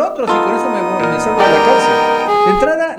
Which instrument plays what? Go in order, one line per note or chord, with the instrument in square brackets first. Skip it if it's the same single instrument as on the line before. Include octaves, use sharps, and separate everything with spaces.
[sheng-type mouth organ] B3 D#4 D#6 [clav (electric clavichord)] F4 A4
[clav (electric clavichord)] A#2 A#4
[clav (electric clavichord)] G#3 G4 D5 [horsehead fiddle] A#4 G5
[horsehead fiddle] G#4